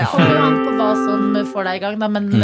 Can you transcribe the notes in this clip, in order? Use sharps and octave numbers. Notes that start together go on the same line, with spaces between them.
C4 G4 A4